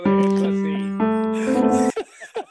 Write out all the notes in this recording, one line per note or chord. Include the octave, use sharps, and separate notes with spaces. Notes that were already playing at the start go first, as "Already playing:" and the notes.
G3
A3
C4
B3
A3
B3